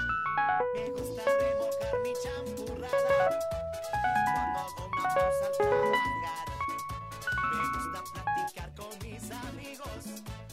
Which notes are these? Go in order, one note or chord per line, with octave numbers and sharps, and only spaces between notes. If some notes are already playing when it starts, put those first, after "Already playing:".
Already playing: F#6
E6
C#6
G#5
F#5
B4
C#5
B4
C#5
C#5
F#5
E5
G#5
F#5
G#5
B5
C#6
F#5
C#5
G#4
B4
B5
B5
C#6
F#6
C#6
E6
C#6
G#5